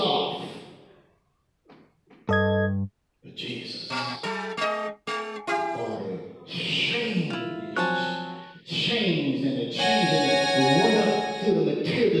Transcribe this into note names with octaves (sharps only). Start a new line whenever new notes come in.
G2 A4 D#5 G#6
A#2
F#3 A4
G#3 D#5
G#3
E4 G4
E4 F4
F3 F#3 C4 C#5 G#5 A5 F#6
C#5 F#5 G#5 A#6